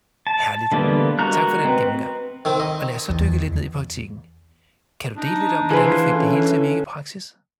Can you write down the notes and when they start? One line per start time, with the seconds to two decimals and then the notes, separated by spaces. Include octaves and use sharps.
0.27 A5
0.72 D3 E3 G3 A#3 B3
1.19 G#3 F#4 A#4 A#5 F#6
1.65 C4 B4
2.45 D#3 C4
2.60 D#5
3.10 E2
5.17 D4 D#4 A#5
5.70 E3 F4 G#4 B4 C5
6.12 C#4 A4